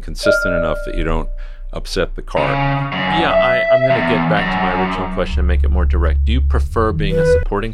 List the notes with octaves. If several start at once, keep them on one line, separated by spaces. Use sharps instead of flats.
D5 D#5 F6
C#3
F#2
E5
E2
F#2
C#2
F2
D#3
D#3 B4
D#2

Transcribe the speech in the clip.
consistent enough that you don't upset the cart Yeah, Um, I, I'm going to get back to my original question and make it more direct. Do you prefer being a supporting